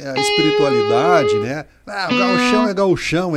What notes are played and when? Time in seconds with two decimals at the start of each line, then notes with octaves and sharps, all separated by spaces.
0.17 G#4
2.11 B3